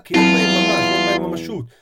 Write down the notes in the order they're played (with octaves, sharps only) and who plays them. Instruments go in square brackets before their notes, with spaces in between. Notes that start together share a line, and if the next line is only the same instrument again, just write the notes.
[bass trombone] E2 [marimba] F#3 C4 [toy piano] E4 A5 B5 [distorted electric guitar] F4